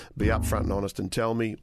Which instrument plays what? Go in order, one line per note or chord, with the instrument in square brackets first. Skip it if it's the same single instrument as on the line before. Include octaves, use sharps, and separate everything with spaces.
[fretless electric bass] G1 D2